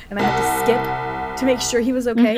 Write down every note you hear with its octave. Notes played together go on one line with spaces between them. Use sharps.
C2 F#5